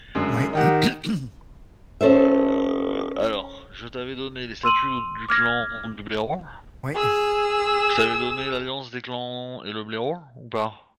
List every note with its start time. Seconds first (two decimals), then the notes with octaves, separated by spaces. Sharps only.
0.15 F#2 D3 G#3
0.53 D#3 D#4 G4 F#5
2.01 C#4 A4 C5 E5
4.63 C6 E6 D#7 F#7
5.29 D6 F6 G#6 A#6
6.95 G#4 E6